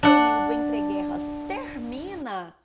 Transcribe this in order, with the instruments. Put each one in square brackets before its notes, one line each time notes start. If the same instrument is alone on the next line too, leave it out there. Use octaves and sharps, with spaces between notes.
[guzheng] D4 F#5